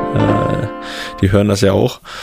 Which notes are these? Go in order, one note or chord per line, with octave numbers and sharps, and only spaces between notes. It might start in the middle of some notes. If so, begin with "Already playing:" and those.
Already playing: G3 A3 C4 D4 F4
D4
C4 F4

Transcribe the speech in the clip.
Äh, die hören das ja auch.